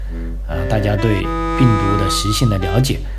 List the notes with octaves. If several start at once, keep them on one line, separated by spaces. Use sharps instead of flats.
E2
C3 D5
E4
E3 D#6
G4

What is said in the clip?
啊大家对病毒的习性的了解